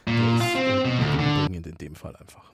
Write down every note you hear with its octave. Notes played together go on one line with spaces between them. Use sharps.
A#2
F4
C4
B2
D2
D3